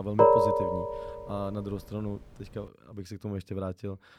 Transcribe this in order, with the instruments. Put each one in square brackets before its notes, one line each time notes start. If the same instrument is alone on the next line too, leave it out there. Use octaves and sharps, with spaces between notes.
[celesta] G#4 A#4 C#5 D5 A#5 B5